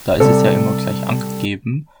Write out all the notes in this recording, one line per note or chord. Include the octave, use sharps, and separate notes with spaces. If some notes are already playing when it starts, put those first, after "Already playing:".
C3 G3 A4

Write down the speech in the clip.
Da ist es ja immer gleich angegeben.